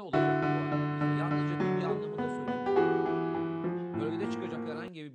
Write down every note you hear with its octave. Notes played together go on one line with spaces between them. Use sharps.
D3 E4 F#4
D3
D3
D3
D3
F#3
G#3
B3
B3
G4
E3 F#4 G#4
E3
E3
F3
A2
A#3
A#3